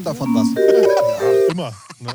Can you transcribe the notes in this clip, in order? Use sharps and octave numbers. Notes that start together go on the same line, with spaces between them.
A#3 B3 C#4
F#4 G4 A#4 D#5
C#5 D5 B5
G4 A#4 C5 E5